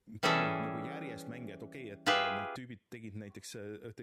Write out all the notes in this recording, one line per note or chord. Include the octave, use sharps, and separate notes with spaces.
E3 G3 C#4 G#4 A4 E5
F4 G4 G#4 B4 E5